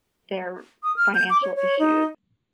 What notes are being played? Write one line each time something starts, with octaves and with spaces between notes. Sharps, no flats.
D#6
F6
G6
D6
C#5
C#5
D#4